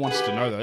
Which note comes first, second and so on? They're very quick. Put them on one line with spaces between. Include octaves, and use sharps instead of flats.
F#5 G#4 B4 G4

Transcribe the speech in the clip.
wants to know, though,